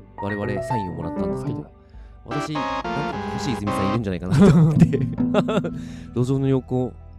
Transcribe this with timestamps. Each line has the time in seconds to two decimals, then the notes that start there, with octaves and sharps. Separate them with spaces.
0.18 A#5
0.30 A#6
0.43 B2
0.56 E5
0.70 A5
0.88 F1
1.02 D4
1.16 G3
1.29 C3
1.44 D3
2.31 D4 E4 G4
2.55 C4 C#4 D#5 G#5 A#5
2.84 F3 A3 A#3 F4
3.13 G2 G#3
3.67 C3 G3 C4 C#4 D#4
4.75 A#2 E3 A#3 C4
5.18 A1 B3